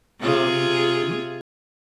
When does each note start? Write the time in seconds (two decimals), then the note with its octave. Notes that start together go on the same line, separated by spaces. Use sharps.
0.20 C3 F4 G#4